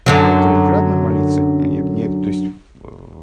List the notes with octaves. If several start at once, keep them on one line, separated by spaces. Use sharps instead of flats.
F#2 D3 F#3